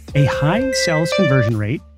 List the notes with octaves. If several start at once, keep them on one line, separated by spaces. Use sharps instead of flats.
C5
B6
D5